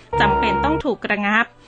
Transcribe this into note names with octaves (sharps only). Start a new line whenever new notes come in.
C#2 A#4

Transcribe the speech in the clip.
จำเป็นต้องถูกระงับ